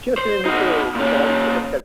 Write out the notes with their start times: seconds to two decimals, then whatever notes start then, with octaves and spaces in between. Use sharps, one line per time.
0.18 C5
0.45 D#4 F#4
0.95 A#2 C#4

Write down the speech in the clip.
chinos tienen mucho superávit comercial,